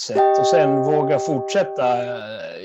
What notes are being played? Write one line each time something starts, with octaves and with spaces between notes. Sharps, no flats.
G4 D#5 G5